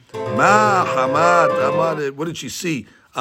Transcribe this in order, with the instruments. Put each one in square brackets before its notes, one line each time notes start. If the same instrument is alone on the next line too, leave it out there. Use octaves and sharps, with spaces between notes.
[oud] A3 C4 [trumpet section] C5
[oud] B2 D3
C3
B2 D3
B2 D3
[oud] C3 E3 [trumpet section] C5
[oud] E3
[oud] D3 F3 [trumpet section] D5
[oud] E3 G3 [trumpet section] C5
[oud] F3 A3
G3 B3
G3 B3